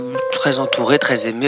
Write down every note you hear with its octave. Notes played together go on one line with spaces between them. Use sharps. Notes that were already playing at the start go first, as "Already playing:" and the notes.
Already playing: B4
C5
C#5
D5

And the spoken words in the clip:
très entouré, très aimé.